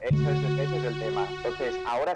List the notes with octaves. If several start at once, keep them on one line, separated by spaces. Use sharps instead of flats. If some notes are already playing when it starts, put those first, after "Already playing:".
D3 A3 F#4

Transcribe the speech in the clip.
eso es, ese es el tema. Entonces, ahora